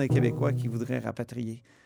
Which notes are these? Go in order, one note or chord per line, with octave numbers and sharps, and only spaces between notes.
B2 D#3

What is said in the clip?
des Québécois qui voudraient rapatrier.